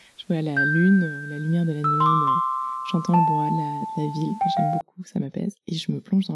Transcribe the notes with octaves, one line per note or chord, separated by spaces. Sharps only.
G6
E6
C6
D6
C6
A5
G5
F5